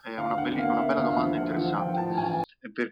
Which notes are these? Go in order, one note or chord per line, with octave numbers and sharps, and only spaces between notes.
D2 F5
D3 F#5
A#3 F5
A#3 E5
D2 F5
F3
D2 F#5
F3
F3 G5
A2 A5
A1 G#5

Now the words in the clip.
è una, belli, una bella domanda interessante. Per